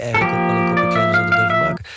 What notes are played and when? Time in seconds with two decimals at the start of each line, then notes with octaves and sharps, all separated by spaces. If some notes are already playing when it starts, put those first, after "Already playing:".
0.14 A4
0.21 F3 A#3 G4
0.77 D5
0.95 E5
1.14 F5
1.32 F5
1.50 E5